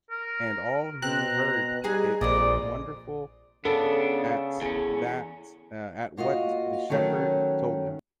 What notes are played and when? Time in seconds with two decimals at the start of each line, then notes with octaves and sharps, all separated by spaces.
0.11 A#4
1.02 B2 C4 A#5 F#6
1.84 G3 D#4 G#4 G#5
2.21 A#1 F2 A#2 F4 D5 D#5
3.65 C#3 B3 D4 A4
4.62 E2 C#4 G#4
6.17 A#3 F4 F#4 D#5
6.90 D#3 F#3 A3 C#4